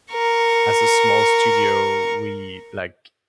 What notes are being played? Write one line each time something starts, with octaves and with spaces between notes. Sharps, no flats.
A#4 C#6